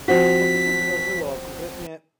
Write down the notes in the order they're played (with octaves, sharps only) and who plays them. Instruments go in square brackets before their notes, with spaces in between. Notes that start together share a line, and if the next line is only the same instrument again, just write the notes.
[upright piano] F3 C4 F#4 [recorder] B6